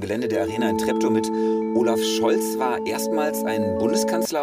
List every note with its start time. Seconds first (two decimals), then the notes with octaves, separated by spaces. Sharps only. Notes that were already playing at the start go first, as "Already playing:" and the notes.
0.19 A4
0.33 E4
0.48 A3
0.62 A3
0.76 A4
0.90 E4
1.04 A3
1.19 A3
1.34 A4
1.48 E4
1.62 A3
1.76 A3
1.91 A4
2.05 E4
2.19 A3
2.33 A3
2.48 A4
2.62 C#4
2.76 A3
2.91 C#5
3.05 A4
3.20 C#4
3.33 A3
3.48 C#5
3.62 A4
3.77 C#4
3.91 A3
4.05 C#5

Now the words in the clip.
Gelände der Arena in Treptow mit. Olaf Scholz war erstmals ein Bundeskanzler